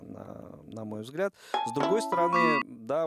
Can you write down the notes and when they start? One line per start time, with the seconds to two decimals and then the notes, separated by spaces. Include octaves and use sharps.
1.54 G#5 A5
1.80 C#4 E4
2.12 F4 B5
2.33 A#3 F4 C#6 D6 B6